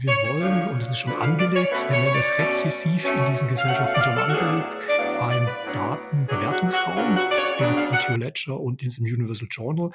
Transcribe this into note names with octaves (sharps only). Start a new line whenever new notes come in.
C#5
C#5
D2 D3 F3
D2 D3 F3 B4
F5
D5
C#5
B2 A3 C#4 B4
C#5
C#5
D5
B2 A3 C#4
B2 A3 C#4
F5
B2 A3 C#4 F#5
F5
D5
F5
A4
F#4
A2 F#3 B3 D4 G#4
D5
A2 F#3 B3 D4 F5
F5
D5
B4
A2 F#3 B3 D4
A2 F#3 B3 D4 G#4
F#4
F#4
C#3 F#3 B3 D4 F4
F#4
D5
C#5
C#3 F#3 B3 D4 D5
F5
F#5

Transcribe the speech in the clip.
Wir wollen, und das ist schon angelegt, wir nennen es rezessiv in diesen Gesellschaften schon angelegt, ein Datenbewertungsraum im Material Ledger und in diesem Universal Journal,